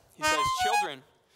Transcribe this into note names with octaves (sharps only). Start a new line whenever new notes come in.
D#4
C6
F#5
G#5